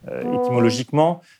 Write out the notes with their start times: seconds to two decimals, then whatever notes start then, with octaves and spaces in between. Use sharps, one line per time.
0.23 B3